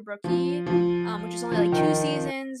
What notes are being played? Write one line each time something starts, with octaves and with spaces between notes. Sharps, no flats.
F3
F3
F3
D#3